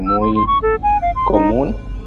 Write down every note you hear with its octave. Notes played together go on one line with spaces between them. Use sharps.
E6
C6
C6
C#6
A4
G#5
F5
C6
D#4